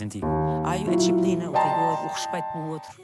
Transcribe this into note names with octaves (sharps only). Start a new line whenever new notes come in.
D#2
A#2 F#3 E4 F4
D5 D#5 G5 A5 A#5 C6